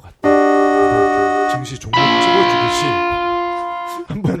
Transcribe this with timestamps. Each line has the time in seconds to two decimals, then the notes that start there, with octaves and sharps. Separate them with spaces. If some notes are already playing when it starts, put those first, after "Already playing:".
0.24 D4 F#4 G4 D#5
1.94 F4 B5